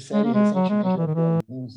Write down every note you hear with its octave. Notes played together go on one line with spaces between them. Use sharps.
G#3
A#3
G#3
F#3
G#3
F#3
E3
D#3
E3